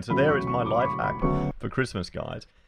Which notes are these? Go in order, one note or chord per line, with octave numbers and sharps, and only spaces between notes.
E1 D2 C#3 F#3 A3 B5
C#6
C#6
D6
B5
C#6
B5
D2 C#3 F#3 B3 C#6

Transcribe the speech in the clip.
So there is my life hack for Christmas, guys,